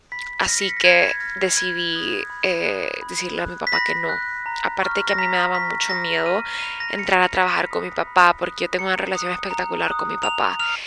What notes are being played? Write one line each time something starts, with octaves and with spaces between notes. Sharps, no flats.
B5 B6
F6 A#6
C#7
B6
A#6
B5 G#6
F6 A#6
B5 G#6
D#6 F#6
B5
D#6 F#6
B5
F#6
B6
B5 A#6
F#6
A#5
C#6 F6
A#6
A#5 B6
C#6 F6 B6
B5 A#6
F6 D#7
D#7
B5 F7
A#6
B6
F6 C#7
B5 B6
D#6 F#6
B5
D#6 F#6
A#5 C#7
D#6 F#6
A#5
D#6 F#6
A#5 F7
F6 F7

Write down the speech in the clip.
así que decidí eh, decirle a mi papá que no. Aparte que a mí me daba mucho miedo entrar a trabajar con mi papá porque yo tengo una relación espectacular con mi papá